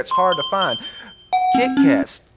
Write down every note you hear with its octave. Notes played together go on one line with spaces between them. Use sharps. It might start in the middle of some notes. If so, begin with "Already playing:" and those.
C6
G7
G7
F#5
C4
C#4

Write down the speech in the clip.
It's hard to find. Kit Kats,